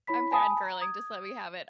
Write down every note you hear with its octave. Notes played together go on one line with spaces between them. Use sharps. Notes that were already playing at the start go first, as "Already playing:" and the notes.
E4 C#5 B5 B6
G#5 A5 B5 D#6
A#5
D#6 G#6